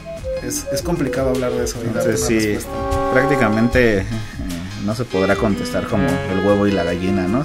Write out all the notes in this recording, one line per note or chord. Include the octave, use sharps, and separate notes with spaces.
E5
C5
D4
C#5
F4
B4
G#4
A4
B3
C5
A4
C#4 G4
G4
B3
C#3
G#4
B4
F4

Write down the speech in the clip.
es, es complicado hablar de eso y darte una respuesta. Prácticamente eh, no se podrá contestar como el huevo y la gallina, ¿no?